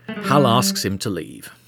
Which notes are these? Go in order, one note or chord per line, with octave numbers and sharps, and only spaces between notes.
A3
G#3
G3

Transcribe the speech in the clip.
Hal asks him to leave.